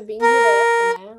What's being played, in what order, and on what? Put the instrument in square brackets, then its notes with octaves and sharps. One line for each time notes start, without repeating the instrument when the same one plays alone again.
[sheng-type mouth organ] A#4